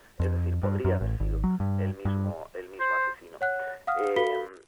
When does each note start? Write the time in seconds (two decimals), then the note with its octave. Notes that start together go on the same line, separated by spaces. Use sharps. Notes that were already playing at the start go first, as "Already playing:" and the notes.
0.20 F2
0.63 G2
0.85 F#2
1.01 A1
1.20 G#1
1.44 F#3
1.60 G2
2.05 G2
2.80 C5
3.41 C#5 F#5 F#6
3.87 F5 F#5 D#6 F6
4.16 F#4 A4 F5 B5 B6 G7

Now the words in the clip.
Es decir, podría haber sido el mismo, el mismo asesino. Eh,